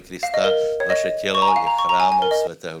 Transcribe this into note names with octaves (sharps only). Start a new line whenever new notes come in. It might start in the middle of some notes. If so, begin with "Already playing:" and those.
F5
D#5
A#4
C#5
D#5
C#6
A#5
G#5
F5
A#5
C#6
A#5
G#5
G#5
A#4
D#5